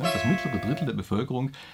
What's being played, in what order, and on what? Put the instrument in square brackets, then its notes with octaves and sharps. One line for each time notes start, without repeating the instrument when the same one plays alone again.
[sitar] F4 C#5 E5